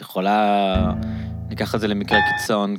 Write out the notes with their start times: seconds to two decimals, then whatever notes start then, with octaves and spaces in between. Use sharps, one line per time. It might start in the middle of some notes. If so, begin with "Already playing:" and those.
0.74 E2 A2
2.11 G#5 A6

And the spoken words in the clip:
יכולה... ניקח את זה למקרה קיצון,